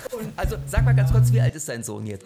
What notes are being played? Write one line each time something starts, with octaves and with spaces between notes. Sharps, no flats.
C#3
C3
B2